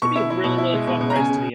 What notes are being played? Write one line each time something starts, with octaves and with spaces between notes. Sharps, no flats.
B2 C#6
E4
E4
B2
E4
G#3
B2
B2
A#5
C#3 G#5
C#3